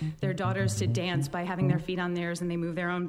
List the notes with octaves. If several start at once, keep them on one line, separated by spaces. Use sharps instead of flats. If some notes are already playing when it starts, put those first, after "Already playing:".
D#3
C#3
A#2
A#2
G#2
G#2
A#2
C#3
C#3
D#3